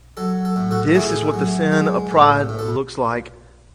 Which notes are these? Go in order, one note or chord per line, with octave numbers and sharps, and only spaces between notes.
F#3 A4
A4
A2
F#4 A4
A2 E4 G#4
F#3
G#3
A2
A2
A4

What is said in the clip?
This is what the sin of pride looks like